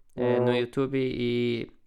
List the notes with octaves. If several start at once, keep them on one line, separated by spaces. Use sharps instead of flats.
B2